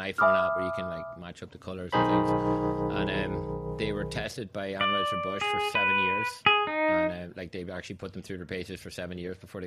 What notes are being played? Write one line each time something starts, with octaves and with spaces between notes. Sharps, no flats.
E5 G#5 B5 D6 D#6 F6
B1 D#3 D#4 G#4 C5 B5
D5
G#4
B4
G#4
D#4